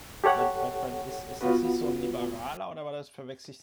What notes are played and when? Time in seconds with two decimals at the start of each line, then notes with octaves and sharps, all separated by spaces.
0.24 G4 A4 C#5 F#5
1.41 B3 F4 F#4 B4